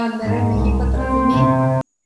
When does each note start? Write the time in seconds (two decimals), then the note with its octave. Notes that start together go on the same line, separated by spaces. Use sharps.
0.22 G#2
0.57 C2
0.98 C4
1.32 C3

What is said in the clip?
bandera de México atrás de mí,